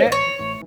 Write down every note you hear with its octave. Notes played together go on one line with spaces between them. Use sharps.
C#5